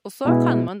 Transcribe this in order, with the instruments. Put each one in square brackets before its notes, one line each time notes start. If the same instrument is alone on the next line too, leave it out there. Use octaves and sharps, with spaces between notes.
[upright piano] B2 G#3 B3 E4 G#4